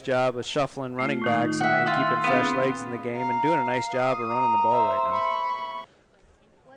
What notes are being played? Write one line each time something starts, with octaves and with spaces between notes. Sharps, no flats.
A3 F4
A2 D#3 D#4
F#4 E5
E4 F4 E6
B3 C4 D4 F4 G#4
F5 A#5
D#6
A#5
C5 E5
B5 C#6